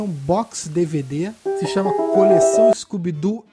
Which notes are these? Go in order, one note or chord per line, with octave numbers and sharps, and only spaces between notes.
G4
A#5
G#4
E4
F#5
G4
E5
D#5